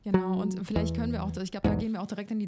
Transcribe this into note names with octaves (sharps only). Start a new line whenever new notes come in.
F#3
E2
B1 E2 G#2